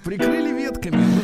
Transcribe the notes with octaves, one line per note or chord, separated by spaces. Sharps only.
B3 E4 G4 B4
A#2 F#3 A#3 D#4